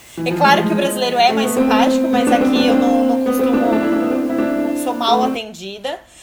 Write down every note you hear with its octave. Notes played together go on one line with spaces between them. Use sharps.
E3
F3
G#3
F3
G#3
A3
B3
C4
B3
D4
C4
D4
C4
B3
C4
D4
E4
D4
E4
D4
B3
C4
E4
D4
A3
C4